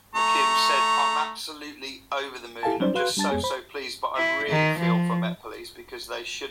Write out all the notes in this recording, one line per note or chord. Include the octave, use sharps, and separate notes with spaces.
A3 A#5 C#6
E4 G4 A4 F5 G#5 A5
F#3 G3 C#4 D#4 C5 D5
F#4 B4 F5 C6 F#6
G3 D4 A5 A6
F2 G#3 B3 G#4 C#5 G#5
C5 B5
E4
D#3
F3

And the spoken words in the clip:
McKimm said, I'm absolutely over the moon. I'm just so, so pleased, but I really feel for Met Police because they should